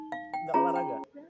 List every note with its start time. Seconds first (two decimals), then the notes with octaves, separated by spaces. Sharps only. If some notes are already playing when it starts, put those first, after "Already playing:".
Already playing: D#4
0.12 F5
0.34 G5
0.54 C#4 F4 G#4 C#5 A#5
0.76 G5